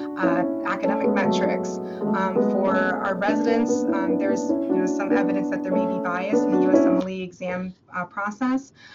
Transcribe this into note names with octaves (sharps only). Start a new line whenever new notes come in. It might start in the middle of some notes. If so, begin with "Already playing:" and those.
Already playing: D4 F#4
C#4 E4
A3 C#4
G#3 B3
F#3 A3
G#3
F#3 A3
G#3 B3
A3 C#4
B3 D4
B3 D4
B3 D4
C#4 E4
B3 D4
B3 D4
C#4 E4
D4 F#4
B3 D4
A3 C#4
B3 D4
D4 F#4
C#4 E4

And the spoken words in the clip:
uh, academic metrics. Um, for our residents, um, there's you know some evidence that there may be bias in the USMLE exam uh, process.